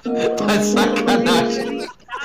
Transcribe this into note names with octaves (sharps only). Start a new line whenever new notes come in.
A#3 F4 A#4 D#5 F#5
G#3 D4 G#4 B4
A#3 D4 G#4 B4 F5
A#3 F4 G#4 B4 F5
A#3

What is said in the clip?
Tá de sacanagem.